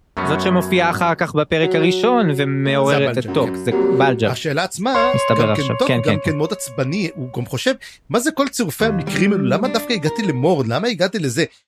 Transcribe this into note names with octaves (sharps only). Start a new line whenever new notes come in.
F#2 F#3 A3 B3 C#4
F#3
A3
F#2
C3 F#3 G3 A#3
C#5 C6
D#2
G3
D4
A#4